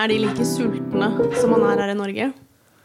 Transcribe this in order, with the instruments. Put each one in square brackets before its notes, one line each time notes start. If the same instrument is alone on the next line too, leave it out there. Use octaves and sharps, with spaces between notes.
[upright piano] C3
E3 G3 B3 D4
C3
E3 G3 B3 D4
[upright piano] C#3 [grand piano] A#4
[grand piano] B4
[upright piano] F3 A#3 D#4
[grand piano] A#4